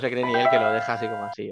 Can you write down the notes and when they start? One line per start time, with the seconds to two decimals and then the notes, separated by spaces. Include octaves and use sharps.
0.23 B5
0.34 G5
0.45 E5
0.56 F5